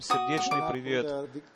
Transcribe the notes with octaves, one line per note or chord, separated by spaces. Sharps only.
F#4 D#6
F#4
D6